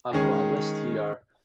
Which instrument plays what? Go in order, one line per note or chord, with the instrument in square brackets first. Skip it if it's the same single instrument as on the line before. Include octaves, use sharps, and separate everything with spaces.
[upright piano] D#3 G#3 C#4 G#4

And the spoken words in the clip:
I've got a list here,